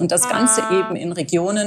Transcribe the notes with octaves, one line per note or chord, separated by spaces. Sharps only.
B3
A3